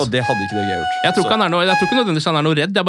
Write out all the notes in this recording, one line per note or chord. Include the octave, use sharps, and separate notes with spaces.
G#5
F#5
G#5